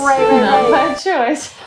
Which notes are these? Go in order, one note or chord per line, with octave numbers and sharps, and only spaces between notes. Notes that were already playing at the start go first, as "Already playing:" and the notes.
A4
D5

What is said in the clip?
Right, right, not right. by choice.